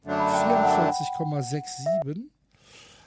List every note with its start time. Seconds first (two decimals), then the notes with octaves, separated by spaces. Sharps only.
0.04 F#2 D3 F#3 A3 D4
0.20 B5
0.34 G5
0.50 G5
0.65 F#5
1.86 E5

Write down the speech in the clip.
44,67.